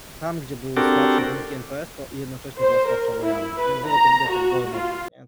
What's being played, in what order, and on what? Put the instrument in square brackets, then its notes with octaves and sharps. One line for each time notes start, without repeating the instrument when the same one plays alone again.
[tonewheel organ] C4 D4 F#4 G4 A4 A#4
[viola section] C5
A#4
E4
B4
A#5
F#4
F4